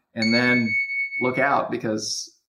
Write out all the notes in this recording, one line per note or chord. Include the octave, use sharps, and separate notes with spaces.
C#7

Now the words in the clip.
And then look out because